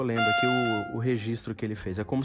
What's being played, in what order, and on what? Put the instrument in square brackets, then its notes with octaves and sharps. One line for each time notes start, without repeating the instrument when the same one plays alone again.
[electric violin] F5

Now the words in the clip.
lendo aqui o, o registro que ele fez. É como